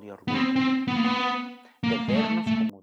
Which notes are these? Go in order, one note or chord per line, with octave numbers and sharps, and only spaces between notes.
B3
C4
C4
B3
A#3
B3
A#3
G#3
A3
A3